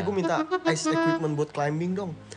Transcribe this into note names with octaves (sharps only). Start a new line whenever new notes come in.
E4
D#4
F#4
E4
D#4
E4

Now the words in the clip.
eh gue minta ice equipment buat climbing dong